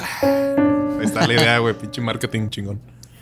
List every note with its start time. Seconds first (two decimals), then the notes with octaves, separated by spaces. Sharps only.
0.23 C#4
0.58 D4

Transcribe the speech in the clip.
"Ah". Ahí está la idea, güey. Pinche marketing chingón.